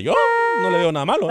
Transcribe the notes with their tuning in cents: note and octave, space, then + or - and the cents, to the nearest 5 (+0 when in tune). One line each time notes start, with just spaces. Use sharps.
A#4 +0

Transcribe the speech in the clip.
Yo no le veo nada malo.